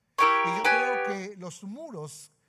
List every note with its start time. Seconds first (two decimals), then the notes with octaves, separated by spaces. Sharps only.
0.18 E4 G4 A#4 C#5
0.65 B3 G4 C#5 G#5